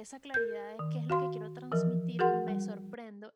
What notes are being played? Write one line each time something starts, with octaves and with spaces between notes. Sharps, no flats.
A#4 G6
D#3
F#4 F5 C6
E3 F3 A#4
F#4 G#4 A#4 F#5 C6
G3